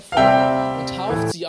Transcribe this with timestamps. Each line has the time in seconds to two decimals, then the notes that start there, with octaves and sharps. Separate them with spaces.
0.12 F5
0.17 C3 G3 C4 E5 G5
1.07 A2 E3 A3